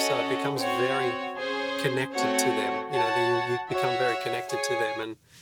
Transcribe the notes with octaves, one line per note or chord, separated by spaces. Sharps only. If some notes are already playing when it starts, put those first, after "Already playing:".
Already playing: C#4 F#4 A4 D#5 F#5
C4 F#4 C#5
C#4 G#4 C5
A3 C4 F#4 C#5 F#5
F#4 C#5 F#5 A5
F#4 C#5 E5
G#4 C#5 G#5